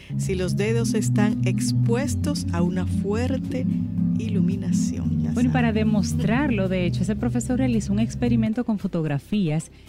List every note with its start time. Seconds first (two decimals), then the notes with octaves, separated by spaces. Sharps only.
0.10 C#3 G#3
0.27 D#2
0.44 C#3 G#3
0.62 B2
0.80 G#3 B3
0.98 B2
1.15 G#3 B3
1.33 B2
1.50 G#3 B3
1.68 B2
1.86 G#3 B3
2.03 F#2
2.21 F3 G#3 C#4
2.38 F#2
2.56 F3 G#3 C#4
2.74 F#2
2.91 F3 G#3 C#4
3.09 F#2
3.26 F3 G#3 C#4
3.44 G#2
3.63 F3 G#3 B3
3.80 G#2
3.97 F3 G#3 B3
4.15 G#2
4.32 F3 G#3 B3
4.50 G#2
4.67 F3 G#3 B3
4.86 F2
5.03 D#3 A#3
5.21 F2
5.39 D#3 A#3
5.56 F2
5.75 D#3 A#3
5.91 F2
6.10 D#3 A#3
6.27 C#2
6.44 B2 G#3
6.62 C#2
6.79 B2 G#3
6.98 C#2
7.16 B2 G#3
7.33 C#2
7.51 B2 G#3
7.68 C#2
7.86 B2 G#3
8.03 C#2
8.21 B2 G#3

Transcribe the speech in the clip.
si los dedos están expuestos a una fuerte iluminación. Ya Bueno, y para demostrarlo, de hecho, ese profesor realizó un experimento con fotografías